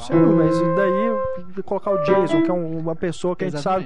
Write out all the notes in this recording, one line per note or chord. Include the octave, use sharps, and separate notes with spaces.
E3 C5
D5
G3
E4